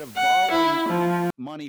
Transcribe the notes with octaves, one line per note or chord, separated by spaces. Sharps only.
F#5
E4
F3